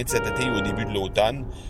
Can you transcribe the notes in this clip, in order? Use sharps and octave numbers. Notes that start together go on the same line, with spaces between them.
A1 G2 C#3 A#4